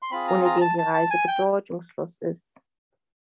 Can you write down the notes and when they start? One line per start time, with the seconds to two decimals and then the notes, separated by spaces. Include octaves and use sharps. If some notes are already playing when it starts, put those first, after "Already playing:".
0.02 C6
0.11 C4 F4 G#4 B5
0.28 A#5
0.45 A#5
0.61 A5
0.78 A5
0.94 A5
1.10 G#5
1.28 G5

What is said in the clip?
ohne den die Reise bedeutungslos ist.